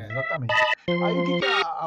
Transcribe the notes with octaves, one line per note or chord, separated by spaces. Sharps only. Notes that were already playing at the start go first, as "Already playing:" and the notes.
E5
D#5 A5 B5
F3 C6
G4 A#5 C#6 D#6 F6